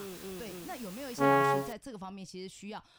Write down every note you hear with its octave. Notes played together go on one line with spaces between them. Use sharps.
C#3 C#4